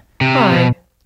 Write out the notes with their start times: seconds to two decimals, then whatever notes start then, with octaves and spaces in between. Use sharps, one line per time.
0.21 C3
0.51 B2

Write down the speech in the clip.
Ouais.